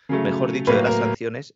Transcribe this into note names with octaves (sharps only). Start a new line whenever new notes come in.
C#3 F#3 A3
A2 F#3 A#3 B4
A#4